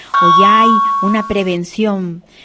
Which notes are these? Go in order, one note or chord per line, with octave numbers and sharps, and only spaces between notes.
C#6 F6 G6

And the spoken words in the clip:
o ya hay una prevención